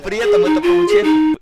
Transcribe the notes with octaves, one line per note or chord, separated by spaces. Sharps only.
G#4
D#4
F4
G#4
D#4